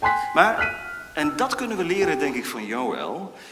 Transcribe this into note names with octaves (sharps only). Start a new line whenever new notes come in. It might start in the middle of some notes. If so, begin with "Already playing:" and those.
G5 G#5 C6 F#6 B6
F6 F#6 B6 D#7
E6
G4